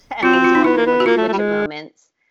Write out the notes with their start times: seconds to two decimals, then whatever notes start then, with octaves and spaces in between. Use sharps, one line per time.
0.23 C4 F4
0.34 F#4
0.44 F4
0.55 D#4
0.64 B3 E4
0.77 A#3
0.86 B3
1.00 F#4
1.06 A#3 F4
1.17 A3
1.28 A3
1.33 G3
1.38 G#3